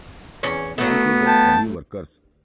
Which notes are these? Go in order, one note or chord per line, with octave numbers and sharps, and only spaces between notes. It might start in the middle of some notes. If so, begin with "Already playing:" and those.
E2 C#4 C#5
F#3 A3 B3
G5 A5